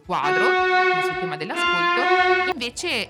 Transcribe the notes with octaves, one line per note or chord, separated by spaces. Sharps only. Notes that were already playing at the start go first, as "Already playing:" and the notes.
F#4
F4
F#4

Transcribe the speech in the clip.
quadro, sul tema dell'ascolto, invece